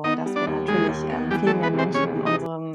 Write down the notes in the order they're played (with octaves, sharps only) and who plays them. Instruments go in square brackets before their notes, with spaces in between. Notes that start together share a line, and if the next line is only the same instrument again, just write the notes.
[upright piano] B3 [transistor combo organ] D#4 D#5
[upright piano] G3
[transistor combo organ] D4 D5
[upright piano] D#2
[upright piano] D#3 [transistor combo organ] G#3 G#4
[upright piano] D#2
B3
[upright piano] E3 [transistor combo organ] G3 G4
[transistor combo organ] A3 A4
[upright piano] G#3
[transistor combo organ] B3 B4
[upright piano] C3
[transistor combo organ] C4 C5
[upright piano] C3 [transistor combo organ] C#4 C#5
[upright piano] C3
[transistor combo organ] D#4 D#5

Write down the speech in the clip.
und dass wir natürlich ähm, viel mehr Menschen in unserem